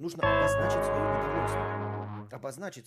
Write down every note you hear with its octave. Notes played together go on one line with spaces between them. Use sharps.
G#1 G#2 E4 C5 C#5 A5
F#2 G#3